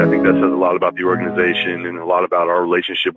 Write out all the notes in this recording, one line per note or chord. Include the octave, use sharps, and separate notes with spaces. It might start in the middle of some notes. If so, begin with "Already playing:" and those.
Already playing: E3 G#3 C#4
B2 G#3 B3